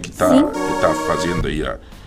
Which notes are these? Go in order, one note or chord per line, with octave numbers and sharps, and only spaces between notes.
C4 D4
F#3 D4 F#4 A#4 C#5
D#4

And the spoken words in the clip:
Que tá, que tá fazendo aí a...